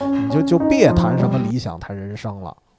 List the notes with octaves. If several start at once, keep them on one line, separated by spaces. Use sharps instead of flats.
C#4
C#4
D#4
F3
G3